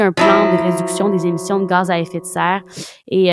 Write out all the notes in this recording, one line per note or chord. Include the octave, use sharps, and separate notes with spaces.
F3 F#3 E4